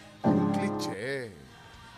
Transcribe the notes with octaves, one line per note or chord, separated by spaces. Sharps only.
G#2 C#3 F3 D4 G5